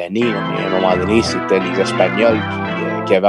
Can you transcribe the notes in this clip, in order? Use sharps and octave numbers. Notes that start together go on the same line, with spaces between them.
E3 A3 C4 E4 C6
E3 A3 E4 B5
F5
E5
F2 D3 G3
B2 B3 E4
B2 A3 C4 F4 E5
E5
F5
B2 B3 D4 F4
G2 E3 G3 G5
A2 F3 A3 E4 E5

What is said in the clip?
année, là, mais à un moment donné, c'était les Espagnols qui, euh, qui avaient